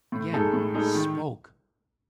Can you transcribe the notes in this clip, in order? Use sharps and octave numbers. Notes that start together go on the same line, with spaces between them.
A2
G#3 D#4 A4
A2
G#3 D#4 A4
D#3